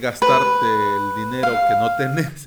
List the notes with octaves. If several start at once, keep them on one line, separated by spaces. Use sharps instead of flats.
B4
F5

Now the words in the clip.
gastarte el dinero que no tenés